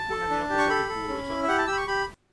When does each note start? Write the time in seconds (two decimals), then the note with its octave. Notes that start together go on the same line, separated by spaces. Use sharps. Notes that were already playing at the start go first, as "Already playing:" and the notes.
Already playing: A5
0.10 A4
0.30 D4
0.50 G4
0.58 C#6
0.70 A4 B5
0.88 A4
1.08 C#4
1.29 E4
1.43 E5
1.48 G4 F#5
1.58 A5
1.67 G4 E6
1.72 B5
1.77 C#6
1.87 G4 B5